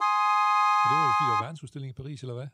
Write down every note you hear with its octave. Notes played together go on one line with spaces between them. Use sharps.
G#5 C6 D#6